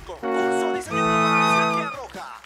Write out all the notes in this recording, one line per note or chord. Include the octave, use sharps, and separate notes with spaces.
A#3 C#4 F#4
E3 A3 D#6